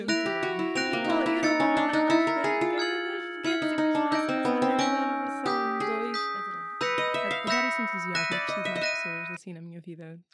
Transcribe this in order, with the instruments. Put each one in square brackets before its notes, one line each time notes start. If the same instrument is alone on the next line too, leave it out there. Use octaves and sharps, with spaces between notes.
[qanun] E4 [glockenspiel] F#6 A#6 D7 F7
[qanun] G4
F#4
E4
[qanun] C4 [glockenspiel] F#6 A#6 D7 F7
[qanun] A#3
D#4
E4
E4
[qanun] D#4 [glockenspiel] E6 A6 C#7
[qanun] C#4
D4
D#4
[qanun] E4 [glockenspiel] E6 A6 C#7
[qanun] A#4
G#4
F4
[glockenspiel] F6 G#6 C#7 F#7
[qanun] E4 [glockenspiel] F6 G#6 C#7 F#7
[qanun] D#4
D#4
D4
[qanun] D#4 [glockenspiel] E6 G6 A#6 D7
[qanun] C4
B3
C4
[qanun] C#4 [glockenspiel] E6 G6 A#6 D7
[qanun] G4 [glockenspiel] D#6 G6 B6
[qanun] G#4
[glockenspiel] D#6 G6 B6
[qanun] B4 [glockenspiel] B5 E6 G6 A#6 C#7
[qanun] D#5
E5
F5
[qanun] E5 [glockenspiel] B5 E6 G6 A#6 C#7
[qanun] E5 [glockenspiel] F#6 A#6 D#7
[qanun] D5
D#5
E5
D#5
[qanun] E5 [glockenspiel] F#6 A#6 D#7